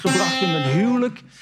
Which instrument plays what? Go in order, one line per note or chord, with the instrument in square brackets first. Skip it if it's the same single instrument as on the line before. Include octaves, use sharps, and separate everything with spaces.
[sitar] C4